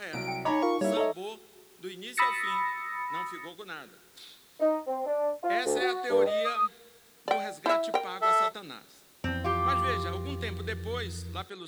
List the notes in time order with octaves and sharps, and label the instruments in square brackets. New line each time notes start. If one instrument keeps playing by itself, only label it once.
[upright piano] C2 F#3 [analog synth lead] D7
[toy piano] G5
[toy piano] D#4 D#5 [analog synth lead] C#5 [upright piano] A#5 B5 D6
[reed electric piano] F4 A#4 F5 [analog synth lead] C#6
[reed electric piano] G3 E5 [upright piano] A#3 E4 [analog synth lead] C#5
[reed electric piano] A4 D#5 E5 [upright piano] A#5
[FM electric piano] B5 D#6 E6 A6 A#6 C#7
[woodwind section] D#4
C4
D4
F4
D2
F#4
G2
D#5
D#6
[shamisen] D5 G5
E4 E5
A#4 G5
[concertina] A4 E5
[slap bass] F2 E3 [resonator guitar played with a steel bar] C4
[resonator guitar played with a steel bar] F4 G4